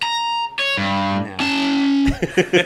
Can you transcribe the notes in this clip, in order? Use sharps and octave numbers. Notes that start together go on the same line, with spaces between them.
A#5
C#5
G2
C#4 A5